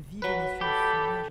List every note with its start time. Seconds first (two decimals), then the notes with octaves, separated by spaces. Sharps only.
0.22 F#3 B4 B6
0.61 G4 A4 B5